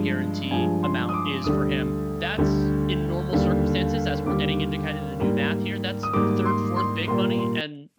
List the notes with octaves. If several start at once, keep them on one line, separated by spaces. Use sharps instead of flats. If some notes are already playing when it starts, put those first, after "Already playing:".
Already playing: G2 F3 G#3
G2 F3 G#3 G#5
C6
D#6
D6
D2 D3 G3 D#6
D2 D3 G3
D#2 D3 G3
D#2 D3 G3 D6
G#2 G3 A#3
D#6
G#2 G3 A#3 D6
C6
C6
A#2 G3 A#3 C6
C6